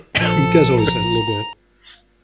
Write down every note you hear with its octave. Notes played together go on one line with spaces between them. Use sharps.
A#1 F3 A4
A#5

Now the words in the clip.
Mikä se oli se logo?